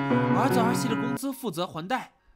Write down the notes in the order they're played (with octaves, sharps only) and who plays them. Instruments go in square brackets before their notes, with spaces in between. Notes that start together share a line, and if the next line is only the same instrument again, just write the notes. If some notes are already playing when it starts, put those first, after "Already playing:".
Already playing: [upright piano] C#3
B2 B4
B2
F#3
C#3
C#3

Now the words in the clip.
儿子儿媳的工资负责还贷，